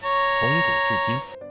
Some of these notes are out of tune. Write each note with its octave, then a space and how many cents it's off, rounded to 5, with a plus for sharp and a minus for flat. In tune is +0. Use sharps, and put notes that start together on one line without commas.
C#5 +0 A#5 +0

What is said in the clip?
从古至今。